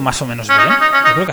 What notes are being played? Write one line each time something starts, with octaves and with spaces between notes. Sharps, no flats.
C#4
D#4
C#4
D#4
C#4
D#4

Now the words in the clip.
más o menos bien. Yo creo que